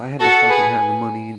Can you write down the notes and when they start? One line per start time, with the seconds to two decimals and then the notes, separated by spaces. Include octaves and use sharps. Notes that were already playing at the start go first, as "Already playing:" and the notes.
0.19 F#4 A4 F#5
0.49 G#4 B4
0.64 G#5